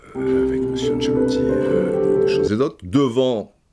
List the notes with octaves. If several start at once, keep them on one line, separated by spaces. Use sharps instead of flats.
C2 G4
G3
B2
D4 A4
C2
B4
G3
D2 C5
F#3 A4
D3 G4
D2 A4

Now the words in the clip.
avec M. Ancelotti euh, de, choses et d'autres, devant